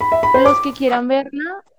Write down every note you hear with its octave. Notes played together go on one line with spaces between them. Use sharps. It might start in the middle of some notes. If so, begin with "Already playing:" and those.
B5
E5
B5
C5
D6